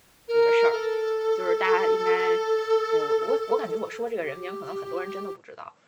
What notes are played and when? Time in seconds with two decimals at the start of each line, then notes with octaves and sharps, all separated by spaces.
0.28 A#4
0.71 A4
4.22 G4